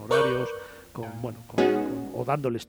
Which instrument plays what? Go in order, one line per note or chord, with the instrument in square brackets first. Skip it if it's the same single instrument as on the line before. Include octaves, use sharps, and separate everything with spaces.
[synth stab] A#4 B4 D5 C#6 F#6 G6
A#2
G#3 B3 C#4 D#4 F#4 G#4